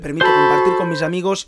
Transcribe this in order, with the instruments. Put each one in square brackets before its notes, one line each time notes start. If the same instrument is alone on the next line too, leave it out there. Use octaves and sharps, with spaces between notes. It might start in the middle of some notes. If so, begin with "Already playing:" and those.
[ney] F#4 [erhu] A4 [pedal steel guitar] C5 B5